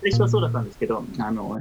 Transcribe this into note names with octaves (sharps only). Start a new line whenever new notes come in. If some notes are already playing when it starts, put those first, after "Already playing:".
A#2